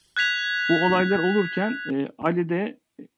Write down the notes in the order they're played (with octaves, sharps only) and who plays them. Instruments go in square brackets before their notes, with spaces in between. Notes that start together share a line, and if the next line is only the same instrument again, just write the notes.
[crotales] F#6 G#6 B6 F7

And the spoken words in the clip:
Bu olaylar olurken e, Ali de